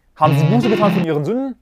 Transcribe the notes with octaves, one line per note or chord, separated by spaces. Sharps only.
C#3
F4 G4
F3 G#3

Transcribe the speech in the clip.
Haben sie Buße getan von ihren Sünden?